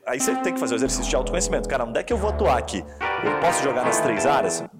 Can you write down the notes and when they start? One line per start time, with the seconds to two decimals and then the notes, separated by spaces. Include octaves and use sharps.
0.20 C4
0.86 E1
2.11 D2
3.01 F#4 G4 A#4 B4 D5
3.26 D3 F4 A#4 C5
3.46 A#3 D#4 F4 G4 B4
3.83 D#3 E3 A3 E4 F4
4.16 E2 G5 A5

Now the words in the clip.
Aí você tem que fazer o exercício de autoconhecimento. Cara, onde é que eu vou atuar aqui? Eu posso jogar nas três áreas?